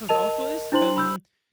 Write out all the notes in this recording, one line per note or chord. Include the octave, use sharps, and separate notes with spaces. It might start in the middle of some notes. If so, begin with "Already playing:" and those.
A#4 D#5 A5 F7
D4 E4 C5 C6 F#7
B5 E6 G6